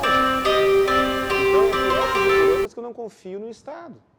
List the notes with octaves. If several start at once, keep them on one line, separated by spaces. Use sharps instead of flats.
C4 D5
G4 D#5
C4 D5
G4 C5
C4 D5
C5
A#4
G4
A4